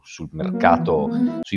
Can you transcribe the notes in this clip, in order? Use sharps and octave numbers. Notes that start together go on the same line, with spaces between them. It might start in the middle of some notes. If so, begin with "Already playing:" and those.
F#3
A#3
B3
E3
G#3
A#3
B3
E4